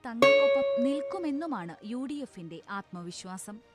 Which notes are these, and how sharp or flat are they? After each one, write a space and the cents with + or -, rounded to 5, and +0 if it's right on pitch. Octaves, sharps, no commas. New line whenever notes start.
C#5 +0